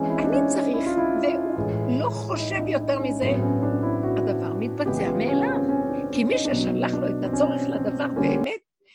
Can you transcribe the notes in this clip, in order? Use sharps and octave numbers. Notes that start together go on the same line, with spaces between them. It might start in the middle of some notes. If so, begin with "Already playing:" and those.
Already playing: E3 G#3 C4 C#4
E4
D#4
D4
C#4
E4
F4
E4
A2 E3 G#3
E4
D#4
D#4
D4
D#4
C#4
A2 F#3 B3 C4
C#4
D4
E4
F#4
C#3 E3 G#3 B3 G4
F4
C#4
C4
C#4
D4
C#4
D#4
D4
B2 F#3 B3 D#4
D4
C4
C#4
C4
D3 G3 A#3 C#4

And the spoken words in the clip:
אני צריך, והוא לא חושב יותר מזה, הדבר מתבצע מאליו. כי מי ששלח לו את הצורך לדבר באמת,